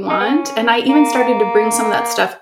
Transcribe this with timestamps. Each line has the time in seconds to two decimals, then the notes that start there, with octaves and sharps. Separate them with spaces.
0.10 D#4
0.20 B3
0.25 C#4
0.89 A#3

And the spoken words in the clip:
want. And I even started to bring some of that stuff